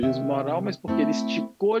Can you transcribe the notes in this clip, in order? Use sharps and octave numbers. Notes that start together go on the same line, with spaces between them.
C3 D#3 E5
A3 C4 E4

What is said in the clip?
juízo moral, mas porque ele esticou